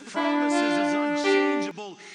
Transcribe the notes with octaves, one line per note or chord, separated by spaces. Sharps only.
D4 E4
F4
D4 G4